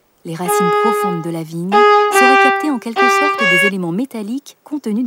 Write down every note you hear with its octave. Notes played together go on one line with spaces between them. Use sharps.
G#4
G#4
G4
G4
C#5